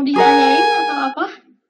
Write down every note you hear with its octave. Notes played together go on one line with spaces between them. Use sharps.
G#4 A#4 F#5 G#5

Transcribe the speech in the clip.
ditanyain atau apa?